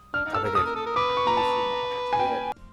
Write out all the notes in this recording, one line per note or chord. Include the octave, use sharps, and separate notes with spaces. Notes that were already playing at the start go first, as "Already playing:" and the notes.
D4 F6
D#4
A4 E6
A#4
A4 D#6
A#4
A4
A#4
B4 D6
C#6
A#5
A5
G#5
G5